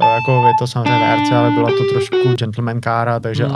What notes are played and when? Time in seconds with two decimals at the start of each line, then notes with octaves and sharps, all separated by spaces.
0.02 A5
0.86 D4
1.69 G4
2.13 F#4